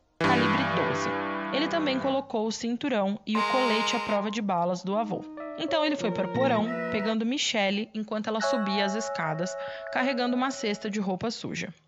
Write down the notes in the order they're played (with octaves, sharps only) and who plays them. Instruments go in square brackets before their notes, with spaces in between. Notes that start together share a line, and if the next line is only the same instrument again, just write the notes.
[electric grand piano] G2 E3
[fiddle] G#3 A#4 [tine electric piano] C6
[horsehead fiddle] D#4
[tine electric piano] D5 E5
[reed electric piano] C#5
[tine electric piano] F3 [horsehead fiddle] A#4
[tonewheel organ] A#2 A#6 [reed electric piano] A#3
[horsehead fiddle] B4 E5 [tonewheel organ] A#5
[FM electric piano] C#5 E5 G#5 E6 F#6 A#6